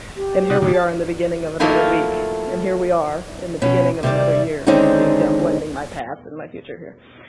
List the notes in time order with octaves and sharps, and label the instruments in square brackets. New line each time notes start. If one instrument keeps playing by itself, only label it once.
[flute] G4
[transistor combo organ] C3 D#4 F#4
A2 D3 D#3
A5
[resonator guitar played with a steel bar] F3 F#3 A3 A#3 D#4 E4
[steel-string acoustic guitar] B2 C#4
C3 G3 D5
D3 D#3 G#3 C4 C#4 D#4